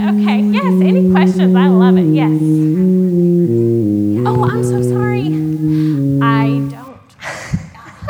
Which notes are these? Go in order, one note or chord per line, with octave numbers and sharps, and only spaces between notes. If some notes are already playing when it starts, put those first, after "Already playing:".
Already playing: G#3
F#3
F#3
D#3
D#3
F#3
F3
A#2
G#2
B2
B2
D#3
D#3
C#3